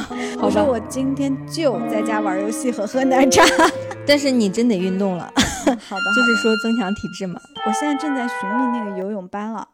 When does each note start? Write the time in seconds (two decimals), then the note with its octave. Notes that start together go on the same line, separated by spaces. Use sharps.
0.10 B3 G#4
0.39 F2 A#2 D#4 E5
0.85 D3
1.73 A#3 C#4 D#4 D#6
2.93 F3 F4
3.72 A2
4.79 B3 A#4
5.96 F6
7.56 A4 G5 G7
7.97 B4
8.50 D#5 G#5 B5